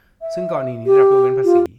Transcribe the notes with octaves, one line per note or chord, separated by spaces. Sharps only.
E5
G4
F4